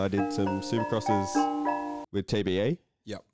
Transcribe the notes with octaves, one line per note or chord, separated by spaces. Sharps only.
D4 A#4 F5
C5 A#5
F4 D5 A#5
F4 D5 G5
D4 A#4 G5 C6
F4 D5 F5 A#5